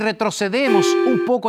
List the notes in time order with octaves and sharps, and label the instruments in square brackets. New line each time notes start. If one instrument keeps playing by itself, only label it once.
[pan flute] F4 [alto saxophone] G4